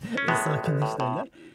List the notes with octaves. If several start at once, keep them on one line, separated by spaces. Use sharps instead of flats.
C#4
A2 G#3 B3
A1
A1
A2
A2